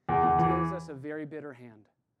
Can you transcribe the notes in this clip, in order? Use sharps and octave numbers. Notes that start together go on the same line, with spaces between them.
E2
E2
E3